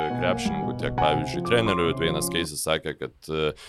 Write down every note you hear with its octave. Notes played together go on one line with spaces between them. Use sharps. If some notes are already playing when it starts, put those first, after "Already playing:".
Already playing: F#5 G#5
B2
A#3
G3
B2
B2
C3 F#5 G#5
C3
F3
D6
C#4
C#4 C6 D6
C3
F3
C#4